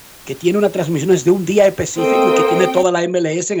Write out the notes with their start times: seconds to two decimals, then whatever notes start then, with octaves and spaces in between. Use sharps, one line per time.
1.98 A#3 C4 A4 C5 D#5 G5